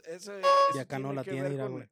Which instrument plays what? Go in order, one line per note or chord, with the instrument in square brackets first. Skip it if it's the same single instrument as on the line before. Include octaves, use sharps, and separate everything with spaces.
[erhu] C#5